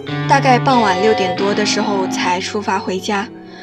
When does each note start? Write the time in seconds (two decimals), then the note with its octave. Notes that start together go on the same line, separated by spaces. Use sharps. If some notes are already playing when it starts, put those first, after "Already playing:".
0.08 D3
0.70 C5 F#5
1.38 C4 D#4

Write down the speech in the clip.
大概傍晚六点多的时候才出发回家。